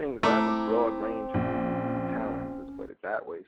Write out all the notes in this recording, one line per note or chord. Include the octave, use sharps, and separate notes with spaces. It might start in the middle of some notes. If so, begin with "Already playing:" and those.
A3 C4 E4 A#5 D6
A#1 C#4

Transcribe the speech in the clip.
things. I have a broad range of talents. Let's put it that way.